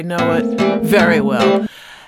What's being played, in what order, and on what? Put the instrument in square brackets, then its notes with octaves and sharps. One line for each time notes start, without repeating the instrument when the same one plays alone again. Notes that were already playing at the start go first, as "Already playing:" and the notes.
[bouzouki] A2 [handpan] A#3 C4
[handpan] A#3
A3 B3
[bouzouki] E3 G3 C4 [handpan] G#3 A#3
[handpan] A3
A3
[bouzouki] A2 [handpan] G#3
[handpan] G#3
[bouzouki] E3 G3 C4 [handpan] A3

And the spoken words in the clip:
know it very well.